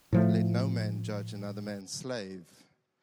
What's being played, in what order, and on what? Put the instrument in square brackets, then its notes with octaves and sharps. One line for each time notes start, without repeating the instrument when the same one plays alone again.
[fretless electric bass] A2 F3 A3